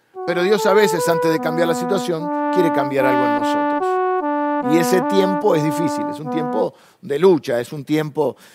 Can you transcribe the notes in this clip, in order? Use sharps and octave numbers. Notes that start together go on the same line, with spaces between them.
F#4
A4
B4
B3
D4
D4
D4
F#4
D4
B3
D4
D4
B3